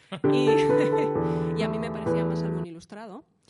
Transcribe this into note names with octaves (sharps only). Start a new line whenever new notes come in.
D3 G4
A4
D3 B4
A4
E2 A4
A3
E2 B4